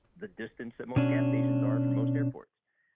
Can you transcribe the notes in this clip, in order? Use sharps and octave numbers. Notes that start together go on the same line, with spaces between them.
B2 C#4 D4